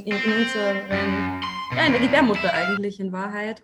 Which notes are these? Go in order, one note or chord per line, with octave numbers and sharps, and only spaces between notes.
C4
C4
F#2
C6
B2
E2
E4
F5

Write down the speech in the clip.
in, in unseren, ja, in der Gebärmutter eigentlich in Wahrheit.